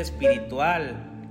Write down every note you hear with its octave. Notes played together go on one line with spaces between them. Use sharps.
C#5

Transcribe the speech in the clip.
espiritual.